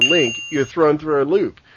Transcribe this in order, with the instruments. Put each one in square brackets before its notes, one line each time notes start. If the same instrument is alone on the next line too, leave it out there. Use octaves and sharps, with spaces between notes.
[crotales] F7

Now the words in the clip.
link, you're thrown through a loop.